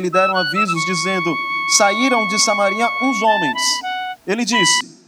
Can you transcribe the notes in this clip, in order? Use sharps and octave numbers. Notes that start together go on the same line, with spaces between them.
E6
F#6
E6
E6
C#6
A5
B5
F#5
B5